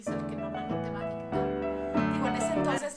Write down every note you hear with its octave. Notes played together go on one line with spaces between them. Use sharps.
E2 D3 A3 D5
E5
F#5
A2 E3 B3
E5
D2 D3 G3 B3 F#5
E5
F#2 D3 A3 E5
F#5
E5
D3 F#3 D5